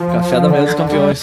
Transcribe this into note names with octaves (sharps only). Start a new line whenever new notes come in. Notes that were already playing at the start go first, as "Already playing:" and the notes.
Already playing: F3
D3
G3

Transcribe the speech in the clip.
Café da manhã dos campeões.